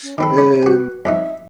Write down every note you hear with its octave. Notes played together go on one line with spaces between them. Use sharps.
C#4
D#3 C4 A4 B5
C#4
F#4 B4 G#5
F2 F3 D#4 E5